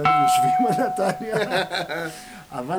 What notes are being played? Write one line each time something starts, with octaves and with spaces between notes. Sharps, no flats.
F#5 C6 E6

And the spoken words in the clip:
אביב יושבים על נתניה, אבל